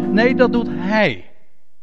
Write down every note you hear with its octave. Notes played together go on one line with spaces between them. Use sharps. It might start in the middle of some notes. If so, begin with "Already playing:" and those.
Already playing: G2 F3 B3 F4